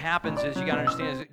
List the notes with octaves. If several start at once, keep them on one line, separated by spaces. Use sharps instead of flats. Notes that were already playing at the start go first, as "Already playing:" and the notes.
A1
D5
F#3
B2
E6
C4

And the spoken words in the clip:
happens is you got to understand is that